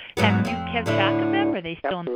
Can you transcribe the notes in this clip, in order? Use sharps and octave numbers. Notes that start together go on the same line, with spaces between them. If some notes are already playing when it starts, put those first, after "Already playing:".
G#2 F#3 B3
F2 C4
A2 D3 E4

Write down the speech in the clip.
have you kept track of them? Are they still absolutely.